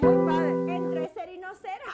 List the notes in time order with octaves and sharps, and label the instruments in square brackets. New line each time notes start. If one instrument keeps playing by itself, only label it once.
[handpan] F3 C4 G4 [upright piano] B4